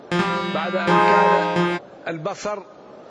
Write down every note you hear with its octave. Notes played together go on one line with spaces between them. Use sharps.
F3
G3
F3 D#4 G#4 C5 D#5
F3